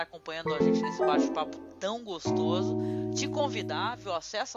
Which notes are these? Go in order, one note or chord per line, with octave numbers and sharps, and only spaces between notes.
E3 A#4 C#6 B6
F3 A3 C4 A4
A5 B5
F#4 D#5 G5
C4 C#4 E4 A4 C#5
A2 D#4 F#4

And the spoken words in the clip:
acompanhando a gente nesse bate-papo tão gostoso. Te convidar, viu? Acesse